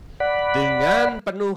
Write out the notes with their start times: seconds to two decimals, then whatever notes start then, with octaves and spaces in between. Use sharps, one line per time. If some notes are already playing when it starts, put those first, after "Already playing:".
0.20 D5 F#5 B5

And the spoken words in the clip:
Dengan penuh